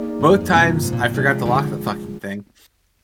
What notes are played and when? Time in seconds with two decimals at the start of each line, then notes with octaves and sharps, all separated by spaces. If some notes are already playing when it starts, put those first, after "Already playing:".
Already playing: A#3 D#4 G#4 D5
0.21 G#2
0.30 F2
0.41 F2
0.52 G2 C3 F3 A#3
0.83 G#2
0.93 A#2
1.04 A#2
1.14 C3 F3 G#3 D4
1.46 C3 D#3
1.55 D3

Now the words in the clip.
Both times, I forgot to lock the fucking thing.